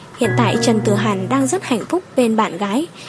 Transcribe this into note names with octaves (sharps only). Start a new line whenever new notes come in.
B2 G#6 B6
A#3
B2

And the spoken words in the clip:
Hiện tại Trần Tử Hàn đang rất hạnh phúc bên bạn gái.